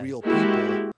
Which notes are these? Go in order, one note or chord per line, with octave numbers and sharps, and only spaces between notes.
G#3 A#3 E4 F#4 G4